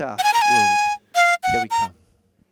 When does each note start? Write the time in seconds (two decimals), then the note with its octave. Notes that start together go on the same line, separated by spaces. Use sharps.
0.19 F#5
0.23 G#5
0.34 A#5
0.42 G#5
1.15 F5
1.43 F#5
1.71 A#5